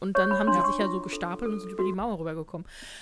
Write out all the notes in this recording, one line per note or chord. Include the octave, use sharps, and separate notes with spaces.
C#5 C#6
B5
D4 C6
C#6
F4
A4
A4
F#4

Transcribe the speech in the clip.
Und dann haben sie Ja. sich ja so gestapelt und sind über die Mauer rübergekommen.